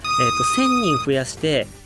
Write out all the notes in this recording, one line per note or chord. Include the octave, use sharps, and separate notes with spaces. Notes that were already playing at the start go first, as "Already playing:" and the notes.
D#6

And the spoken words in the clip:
えっと、1000人増やして、